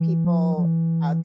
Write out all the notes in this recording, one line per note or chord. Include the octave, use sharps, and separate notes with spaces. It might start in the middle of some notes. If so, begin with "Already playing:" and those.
Already playing: E3
F3
F3
E3